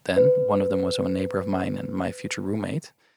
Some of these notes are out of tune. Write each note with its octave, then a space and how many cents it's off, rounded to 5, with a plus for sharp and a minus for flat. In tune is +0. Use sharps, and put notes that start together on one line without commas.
B4 +30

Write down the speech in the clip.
Then one of them was a neighbor of mine and my future roommate,